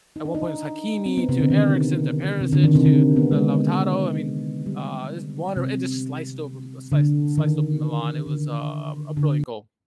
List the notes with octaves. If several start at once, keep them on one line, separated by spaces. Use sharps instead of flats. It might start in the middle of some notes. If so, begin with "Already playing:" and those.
D#4
D4
D#4
C4
B3
C3
D3
D#3
C3
D3
D#3
C3
D3
B3
G#3
G3
C3
D3
D#3
D3
D3